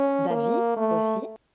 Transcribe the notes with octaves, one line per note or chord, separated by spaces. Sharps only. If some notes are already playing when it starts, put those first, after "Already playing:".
Already playing: C#4
A#3
A3